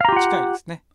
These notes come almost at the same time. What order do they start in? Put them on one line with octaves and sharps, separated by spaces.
F5 A#5 G4 F4 F#5